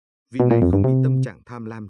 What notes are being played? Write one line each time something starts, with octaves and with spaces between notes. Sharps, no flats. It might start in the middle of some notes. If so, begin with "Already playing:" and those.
B2
A#2
F2
G2
C3